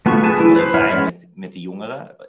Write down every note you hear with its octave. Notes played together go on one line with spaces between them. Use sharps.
A3 B3 F4 F#4 C#6
G#4 B4 G#5 A5
E3 E4
B4 C5
C#5 E5 F#5 B5 F6
G#3 C#4 C#5 D5 E5